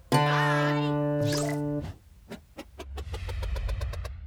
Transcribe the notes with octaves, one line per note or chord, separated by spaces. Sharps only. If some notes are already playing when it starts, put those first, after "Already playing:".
D3 D4